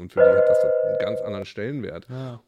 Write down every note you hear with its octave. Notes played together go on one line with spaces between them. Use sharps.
B4 C5 D#5